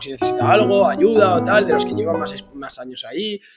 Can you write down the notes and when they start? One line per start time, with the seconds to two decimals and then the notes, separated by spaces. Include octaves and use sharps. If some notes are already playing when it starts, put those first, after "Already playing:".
0.21 D#4 F#4
0.41 A#2
0.60 B3
0.78 G3
0.97 D4
1.16 A2
1.34 B3
1.53 F#3
1.71 B3 G#4
1.91 G#2
2.10 G3 B4